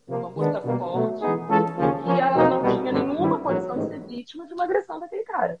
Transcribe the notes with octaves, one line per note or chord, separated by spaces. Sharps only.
C3 F3 A#3
D#3 G#3 B3 D4
B2 G3 A#3
B2 F#3 A3
E3 G#3 B3 D#4 G#4
E3 G#3 C#4 F4 A4
D#2 C#3 F3 A#3 C#4
F3 A#3 C#4
E2 B2 F#3 A#3 D#4
C2 B2 G3 B3
G#1 G2 D3 F#3 B3
G2 D#3 G3 C4 E4
A#1 A2 F#3
A1 G#2 D#3